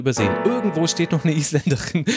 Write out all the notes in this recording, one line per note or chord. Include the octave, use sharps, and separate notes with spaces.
A#2 F#3 A3 B3